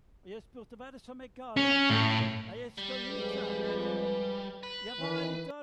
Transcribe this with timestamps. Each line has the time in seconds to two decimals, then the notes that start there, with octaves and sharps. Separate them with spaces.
1.57 C#4
1.90 A2
2.78 G3
3.08 F2 G#3 B4
4.63 B4
4.98 D#3 E3